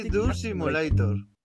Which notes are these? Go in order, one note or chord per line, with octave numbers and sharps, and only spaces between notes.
G2
F2
G2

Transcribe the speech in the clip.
Simulator.